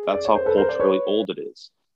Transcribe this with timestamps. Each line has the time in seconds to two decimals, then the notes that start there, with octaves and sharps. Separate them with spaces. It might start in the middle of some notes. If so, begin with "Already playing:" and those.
Already playing: G#4
0.13 D5
0.25 C#5
0.35 C5
0.46 A4 B4
0.57 A#4 C5
0.69 C5 D5
0.80 B4 C#5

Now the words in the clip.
That's how culturally old it is.